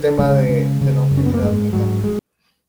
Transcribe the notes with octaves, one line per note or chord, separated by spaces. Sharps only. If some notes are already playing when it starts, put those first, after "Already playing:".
C#3 G#3
C#3
C#3
F#2
C#4
B3
A#3
G#2 G#3
G#2 F#3
G#3